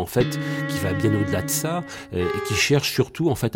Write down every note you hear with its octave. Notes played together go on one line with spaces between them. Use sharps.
D3 D#3 C#4
G4 G#4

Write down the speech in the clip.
en fait qui va bien au-delà de ça euh, et qui cherche surtout en fait